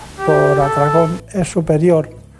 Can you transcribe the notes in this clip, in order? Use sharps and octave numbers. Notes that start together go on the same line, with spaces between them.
G4
A4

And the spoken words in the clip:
por atracón es superior